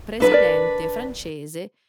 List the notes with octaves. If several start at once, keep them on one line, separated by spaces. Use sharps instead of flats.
F#3 D4 A4 B4
A#4 D5